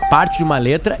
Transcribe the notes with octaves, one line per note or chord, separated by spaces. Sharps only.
G5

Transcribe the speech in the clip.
parte de uma letra